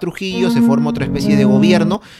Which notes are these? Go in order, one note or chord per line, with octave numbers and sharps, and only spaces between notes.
A#3
F#1 F#2 C#3
G#3
F3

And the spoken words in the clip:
Trujillo, se forma otra especie de gobierno,